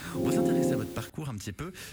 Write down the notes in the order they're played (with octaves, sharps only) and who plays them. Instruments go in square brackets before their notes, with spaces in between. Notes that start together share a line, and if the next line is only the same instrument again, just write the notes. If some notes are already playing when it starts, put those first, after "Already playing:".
[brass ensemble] D#2 C#3 F3 C4 F4